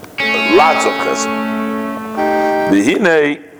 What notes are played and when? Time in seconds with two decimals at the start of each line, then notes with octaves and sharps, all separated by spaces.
0.20 A3 C#4
2.17 D#4 G4 G5